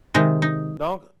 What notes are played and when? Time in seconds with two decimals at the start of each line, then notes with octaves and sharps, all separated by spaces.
0.14 C3 D#3 G#3 D#4
0.42 D#4